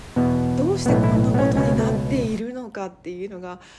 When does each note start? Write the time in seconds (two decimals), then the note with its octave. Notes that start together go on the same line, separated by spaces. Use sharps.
0.16 E2 B2 B3
0.86 B1 A2 E3 B3
1.04 E4
1.34 B3
1.39 C#4
1.56 C#2 B2 C#4
1.79 A3